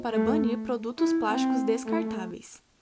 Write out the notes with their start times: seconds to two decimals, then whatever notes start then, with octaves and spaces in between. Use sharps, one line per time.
0.11 A3
0.97 E4
1.28 C4
1.86 A3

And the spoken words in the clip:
para banir produtos plásticos descartáveis.